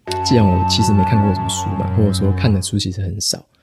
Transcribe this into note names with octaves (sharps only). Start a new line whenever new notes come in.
F#2 A5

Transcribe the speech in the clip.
既然我其实没看过什么书嘛，或者说看的书其实很少，